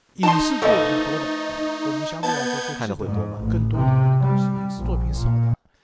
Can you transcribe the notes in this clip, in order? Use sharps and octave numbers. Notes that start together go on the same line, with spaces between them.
D#4 A5 C6
E3 F3 A3 A4 D#5
B3 A5 G6 G#6
G#2
A1
C3
G3
A#1
A#2